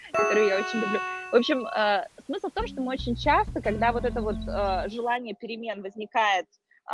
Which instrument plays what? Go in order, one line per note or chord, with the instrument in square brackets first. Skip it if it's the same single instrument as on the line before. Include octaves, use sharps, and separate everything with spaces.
[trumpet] F#4 [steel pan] G#4 E5 [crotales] C#6 E7
[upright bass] G3 C#4
B1
A1
D#1 E4
[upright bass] F1 C2 [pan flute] A3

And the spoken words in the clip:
которую я очень люблю. В общем, а, смысл в том, что мы очень часто, когда вот это вот а, желание перемен возникает